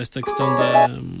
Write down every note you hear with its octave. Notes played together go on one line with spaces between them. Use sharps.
G#4 D6
C#5 A#5 B5
D#4 D5
E5 G#5